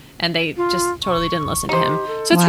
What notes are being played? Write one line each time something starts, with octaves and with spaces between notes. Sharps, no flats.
F4
C#6
D#4 G4 C5
A4